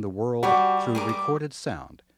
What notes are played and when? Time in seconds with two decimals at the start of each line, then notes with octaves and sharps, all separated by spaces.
0.43 G3 F#4 G#5 D6
0.95 G#4 A#4 D6
1.09 D6